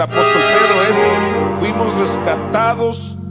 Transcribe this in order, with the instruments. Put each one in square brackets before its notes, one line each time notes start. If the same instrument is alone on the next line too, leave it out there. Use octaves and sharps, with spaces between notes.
[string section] G4 G#4 D#5 E5 D#6 F6
F#3 G#3 G4 G#4 A#4
G2 A#2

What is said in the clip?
apóstol Pedro es, fuimos rescatados